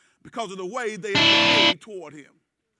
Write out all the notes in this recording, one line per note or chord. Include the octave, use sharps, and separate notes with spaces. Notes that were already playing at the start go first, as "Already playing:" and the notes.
D4 E4